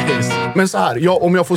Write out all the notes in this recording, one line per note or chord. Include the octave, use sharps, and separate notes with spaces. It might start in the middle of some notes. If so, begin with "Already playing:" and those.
Already playing: B2 F#3 B3
B4
A#4